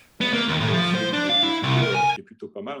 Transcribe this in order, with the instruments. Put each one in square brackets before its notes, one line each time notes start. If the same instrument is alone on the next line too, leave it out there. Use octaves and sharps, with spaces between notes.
[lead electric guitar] B3
A#3
D#2
A2
F3
C5
D4
F5
E4
C2
A#4
G#5